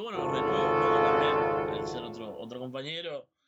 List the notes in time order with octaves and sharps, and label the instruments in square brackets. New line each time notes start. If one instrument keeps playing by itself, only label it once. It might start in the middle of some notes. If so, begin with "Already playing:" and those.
[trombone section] G#1 F2 C#3 F4 F#4 A4